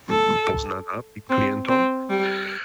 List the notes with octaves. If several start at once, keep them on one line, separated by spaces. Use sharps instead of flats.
A4
C4
C4
G3